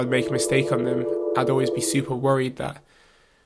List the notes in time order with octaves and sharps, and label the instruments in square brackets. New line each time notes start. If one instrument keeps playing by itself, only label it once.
[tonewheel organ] E4 F4 G#4 A4 B4 D5